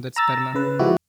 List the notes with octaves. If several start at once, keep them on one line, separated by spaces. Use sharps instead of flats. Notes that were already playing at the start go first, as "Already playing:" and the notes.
A#5 E6 A6
C#3 B4
F3 G#3 E4 F#4 G4